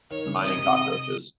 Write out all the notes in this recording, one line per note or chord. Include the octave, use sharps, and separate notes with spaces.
D#3 C#5
C#3
C3 D#5
C3
C3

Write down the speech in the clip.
mining cockroaches.